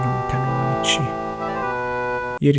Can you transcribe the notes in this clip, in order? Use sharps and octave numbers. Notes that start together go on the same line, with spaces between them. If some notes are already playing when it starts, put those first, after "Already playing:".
Already playing: B2 G4
A2 E3
A2 E3
E5
D5
C5
B2 B4
B2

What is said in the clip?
non canonici. Ieri